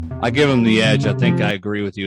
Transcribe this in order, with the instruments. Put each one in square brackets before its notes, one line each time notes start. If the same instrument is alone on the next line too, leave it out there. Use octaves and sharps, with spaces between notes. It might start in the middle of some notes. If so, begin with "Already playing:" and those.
Already playing: [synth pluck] E2
C3
A#2
F#3
A3
C#3
C3
F3